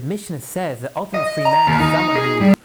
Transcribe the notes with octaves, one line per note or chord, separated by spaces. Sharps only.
D#5
A#5
D#2
D#4
G#4
G3